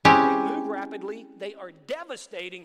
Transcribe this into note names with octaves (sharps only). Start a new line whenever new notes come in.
G#3 C4 C#4 E4 G4